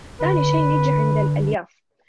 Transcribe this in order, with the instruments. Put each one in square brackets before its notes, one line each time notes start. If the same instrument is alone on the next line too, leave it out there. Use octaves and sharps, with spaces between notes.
[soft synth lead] D3 [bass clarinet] B4